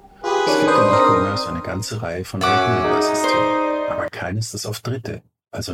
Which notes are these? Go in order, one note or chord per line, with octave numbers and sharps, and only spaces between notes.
F4 G4 G#4 B4
D#3 C#4 D4
D4 D#4 B4 C5 C6 D#6
C4 D4 A#4
F#2 C#4 E5 F#5 D6
D#4 G#4
C5 D5